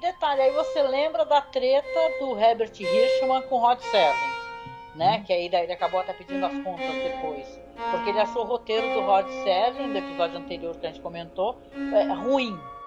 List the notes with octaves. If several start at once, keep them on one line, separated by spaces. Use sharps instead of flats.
C5
C5
C5
A#4
G#4
C#4
C4
A#3
C4
C4
C#4
C#4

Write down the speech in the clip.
detalhe, aí você lembra da treta do Herbert Hirschman com Rod Serling né? Hum. Que aí ele acabou até pedindo as contas depois. porque ele achou o roteiro do Rod Serling, do episódio anterior que a gente comentou, é, ruim.